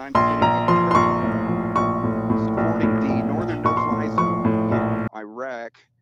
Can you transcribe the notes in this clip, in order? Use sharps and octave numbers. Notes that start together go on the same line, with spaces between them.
A#1 C6
A#1 A#5
F3 C6
C6
A#1 C#6
A2
F3
A#1 C#6
A2
A2
A#1
A2
A#1
A#1
A#1 C#6
C6
A2
F3 C#6
A2
A#1